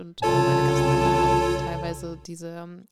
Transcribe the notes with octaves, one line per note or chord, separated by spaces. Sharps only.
C2 C#3 F4 A4 C#5 A5